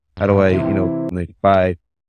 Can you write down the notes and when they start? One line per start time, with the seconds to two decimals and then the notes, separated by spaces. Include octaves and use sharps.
0.17 F#2
0.28 G#2
0.38 A2
0.49 C3 E3 C4 E4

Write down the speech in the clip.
How do I you know like by